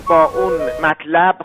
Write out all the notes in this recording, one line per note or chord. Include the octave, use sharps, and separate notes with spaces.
C#6
B4
B4
D#5